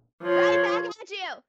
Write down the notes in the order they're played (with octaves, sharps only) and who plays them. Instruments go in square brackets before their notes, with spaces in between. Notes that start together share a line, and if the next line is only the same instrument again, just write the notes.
[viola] F3 [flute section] C#5